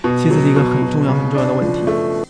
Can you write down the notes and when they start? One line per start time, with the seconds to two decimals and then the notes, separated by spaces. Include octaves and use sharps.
0.04 B2
0.31 F#3
0.56 B2
0.82 B2
1.08 C#3
1.35 D4
1.61 F3
1.87 A3